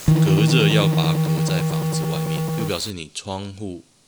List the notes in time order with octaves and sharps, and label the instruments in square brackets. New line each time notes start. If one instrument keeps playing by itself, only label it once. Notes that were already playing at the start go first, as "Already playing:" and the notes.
[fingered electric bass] D#3 E3